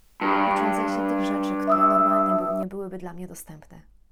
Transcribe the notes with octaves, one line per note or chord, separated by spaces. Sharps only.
G2
E5 D#6 E6